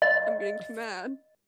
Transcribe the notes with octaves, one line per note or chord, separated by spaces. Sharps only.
D#5